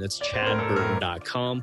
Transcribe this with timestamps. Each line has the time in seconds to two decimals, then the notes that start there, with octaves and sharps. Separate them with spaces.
0.21 D5
0.34 C5
0.42 A2 A#4
0.59 A4
0.76 A2 A#4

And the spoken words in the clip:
That's chadburton.com.